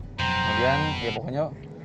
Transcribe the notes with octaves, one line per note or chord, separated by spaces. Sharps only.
F2 B2 F#3 C5 G5 A#5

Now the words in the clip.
kemudian ya pokoknya